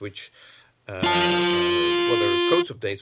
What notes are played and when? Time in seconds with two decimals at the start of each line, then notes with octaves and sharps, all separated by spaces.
1.03 F4 A5